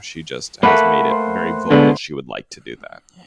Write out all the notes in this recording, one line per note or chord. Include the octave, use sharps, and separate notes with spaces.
A3 A#3 B4 F#5 B5
C5
B2 D3 G#3 B3